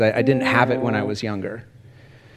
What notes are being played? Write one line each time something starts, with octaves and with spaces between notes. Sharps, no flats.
C4
C3